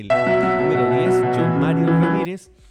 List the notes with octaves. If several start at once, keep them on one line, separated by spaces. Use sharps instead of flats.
B2 E5
F#3
F#3
B2
B2
B2
F#3
B2
E3
C#3
C#3
E3
E3